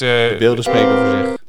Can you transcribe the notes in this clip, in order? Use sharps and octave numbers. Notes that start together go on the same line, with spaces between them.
B3 C4 G4 A#4 F5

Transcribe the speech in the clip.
eh, De beelden spreken voor zich.